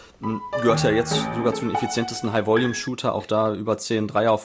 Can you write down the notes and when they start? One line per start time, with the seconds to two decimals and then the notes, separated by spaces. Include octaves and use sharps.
0.23 B5
0.53 D5
0.68 D#2
1.11 A1
1.52 A4
1.75 F#5
2.57 G#6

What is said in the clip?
Hm, gehört ja jetzt sogar zu den effizientesten High-Volume-Shooter, auch da über 10 Dreier auf